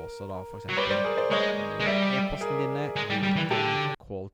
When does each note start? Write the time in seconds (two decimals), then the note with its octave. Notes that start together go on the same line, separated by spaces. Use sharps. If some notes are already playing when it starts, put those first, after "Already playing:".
Already playing: A#4
0.69 F#3
0.77 G3 B4 C#5
0.90 C5 D5
1.04 G#4 A#4
1.17 C5 D5
1.31 G#3 C#5 D#5
1.80 G#3
1.86 G3 D5 E5
2.41 G#4 A#4
2.96 G#3
3.10 G3
3.23 G3
3.36 E3
3.50 D3 G4 A4